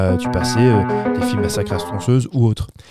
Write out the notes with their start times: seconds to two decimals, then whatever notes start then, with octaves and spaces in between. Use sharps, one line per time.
0.08 B3
0.25 B2
0.41 B2
0.56 B2
0.73 B2
0.89 G#3
1.05 B3
1.21 B3
1.37 G#3
1.54 G#3
1.70 F2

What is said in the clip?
tu passais euh, des films massacres à la tronçonneuse ou autres.